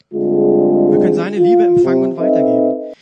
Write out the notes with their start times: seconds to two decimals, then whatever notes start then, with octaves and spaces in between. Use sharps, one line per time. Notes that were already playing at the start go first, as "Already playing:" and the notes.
0.14 D3 G3 G#3 C4 F4 G#4
1.38 F4
1.84 C3
2.20 C4 D#4 A4 B4 D#5 E5